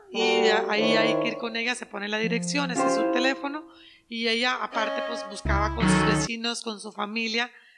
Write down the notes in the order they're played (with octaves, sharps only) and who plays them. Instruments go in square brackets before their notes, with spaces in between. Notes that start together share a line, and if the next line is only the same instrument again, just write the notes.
[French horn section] G3 F#4 A4
D#3 D4 E4 C5 C#5
[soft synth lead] F3
[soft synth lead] C#4 [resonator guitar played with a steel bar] F4 G4 C5
[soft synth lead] E4
[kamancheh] C#4 D#5
[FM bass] C#2 [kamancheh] E4
[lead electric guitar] D#3 [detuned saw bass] F#3 [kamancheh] C#4 A4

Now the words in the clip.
Y ahí hay que ir con ella, se pone la dirección, ese es su teléfono y ella aparte pues buscaba con sus vecinos, con su familia